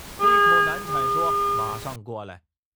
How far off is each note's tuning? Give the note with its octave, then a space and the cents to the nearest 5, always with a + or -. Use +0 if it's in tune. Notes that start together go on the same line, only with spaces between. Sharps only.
G#4 -30
G#4 -45